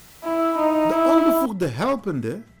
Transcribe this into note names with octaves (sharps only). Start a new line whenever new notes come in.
E4
D#4
E4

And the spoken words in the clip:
De onbevoegde helpende